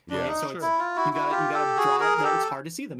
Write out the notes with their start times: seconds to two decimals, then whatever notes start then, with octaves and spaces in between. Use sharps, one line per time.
0.10 D4
0.28 D#4
0.62 E4
0.79 F4
0.96 E4 F#4
1.13 E4 F#4
1.31 F4 G4
1.54 G4 A4
1.77 F#4 G#4
2.00 G#4 A#4
2.18 G#4
2.23 G4 A4